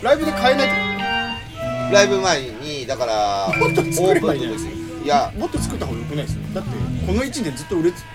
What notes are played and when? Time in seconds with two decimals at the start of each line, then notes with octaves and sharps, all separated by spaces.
0.20 G3 D5
0.59 G#4
1.00 A#3 G5 A#5
1.56 B2 E5
3.53 C#3 E3 E4 D7
5.56 A1
5.71 E2
5.91 D#3
6.29 G#1
6.49 G#3
6.67 B2
6.80 E1
7.01 D#2